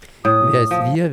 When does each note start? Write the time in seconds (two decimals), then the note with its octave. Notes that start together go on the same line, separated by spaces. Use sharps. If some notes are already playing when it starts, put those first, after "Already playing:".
0.24 A2 D#6
0.71 F3